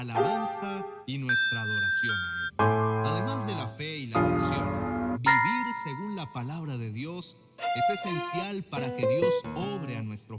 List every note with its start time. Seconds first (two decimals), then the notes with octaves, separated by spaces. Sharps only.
0.15 G4 G#4 F5 G5 A5
1.29 G6
2.09 F6
2.59 A2 A3 G#5 C6 D6 G6
4.15 B1 E2 G2 F4 D#6
5.26 A#5 B5 F6 A6 A#6 C7
7.62 F5
8.07 F4
8.77 B3
9.03 C5
9.22 B4
9.44 D#2
9.62 C#3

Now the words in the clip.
alabanza y nuestra adoración a Él. Además de la fe y la oración, vivir según la palabra de Dios es esencial para que Dios obre a nuestro